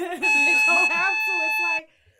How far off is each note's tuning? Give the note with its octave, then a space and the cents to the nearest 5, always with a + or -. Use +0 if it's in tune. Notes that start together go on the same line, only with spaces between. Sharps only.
A5 -40
A5 -20